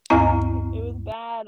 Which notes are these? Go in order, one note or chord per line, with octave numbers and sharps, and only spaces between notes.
D2 G2 C4 E4 A#5